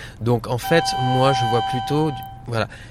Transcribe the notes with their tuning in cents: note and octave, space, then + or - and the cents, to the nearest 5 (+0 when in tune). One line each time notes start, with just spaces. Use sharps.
G5 -15 B5 +0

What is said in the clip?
Donc en fait, moi je vois plutôt, voilà,